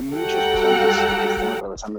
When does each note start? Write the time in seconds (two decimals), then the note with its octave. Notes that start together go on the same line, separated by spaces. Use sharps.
0.13 G3 F#4 A4 F#5 G5 A#5